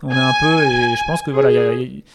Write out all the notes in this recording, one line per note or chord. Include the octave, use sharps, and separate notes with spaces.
G#5
G#4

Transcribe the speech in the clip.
On est un peu, et je pense que voilà, il y a- il y a-